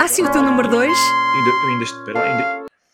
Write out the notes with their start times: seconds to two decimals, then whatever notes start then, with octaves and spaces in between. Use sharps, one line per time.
0.20 A#2 C#4
0.89 C6
2.15 A4 F5